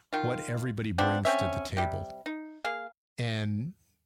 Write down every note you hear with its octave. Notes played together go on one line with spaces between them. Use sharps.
D#3 F4
F3 B3 C4 D4
D3 C4 C#4 E5
C3 G3
D#4
A#3 G#4 F5